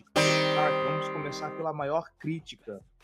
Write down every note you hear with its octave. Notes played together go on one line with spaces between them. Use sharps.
D#3 G3 C4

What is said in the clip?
Chuck Clark, vamos começar pela maior crítica